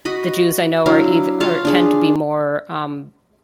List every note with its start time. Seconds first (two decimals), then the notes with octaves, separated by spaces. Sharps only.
0.05 F#4 D#5 B5
0.86 F#3 D4 E4 F5
1.40 F4 C#5 F5 A5
1.65 D4 G#4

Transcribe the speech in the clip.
the Jews I know are either or tend to be more um,